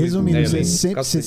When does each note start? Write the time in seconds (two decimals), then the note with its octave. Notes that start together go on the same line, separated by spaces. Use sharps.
0.19 F2 D#3 A#3 D#4
0.56 C#3 F3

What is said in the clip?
Resumindo, É, você, lente sempre, você, cacete.